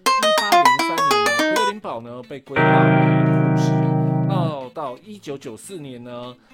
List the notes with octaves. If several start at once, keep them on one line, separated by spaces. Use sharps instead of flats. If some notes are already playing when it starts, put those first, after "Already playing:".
C5
D#5
A#5
F4
B5
E4
C#5
G#4
D5
D#4
B4
C3 D#3 F#3 G4 A#4